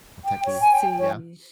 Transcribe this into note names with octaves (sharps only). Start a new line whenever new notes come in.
G5
C#5
G#5
G5
C#5